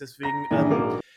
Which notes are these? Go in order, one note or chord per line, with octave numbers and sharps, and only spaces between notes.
A#5 A#6
A#1 G2 D#3 E3
A#1 G#2 A#3 F#4 A#4 D6